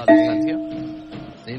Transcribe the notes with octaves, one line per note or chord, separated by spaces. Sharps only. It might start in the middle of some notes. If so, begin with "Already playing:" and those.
D#4 E5